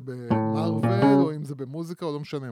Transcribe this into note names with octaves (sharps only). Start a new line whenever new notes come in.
A2
A#2
C#3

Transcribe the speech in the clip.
במרוויל, או אם זה במוזיקה, או לא משנה